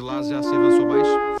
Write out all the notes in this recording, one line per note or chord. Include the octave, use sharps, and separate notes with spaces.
D4
F4
G#4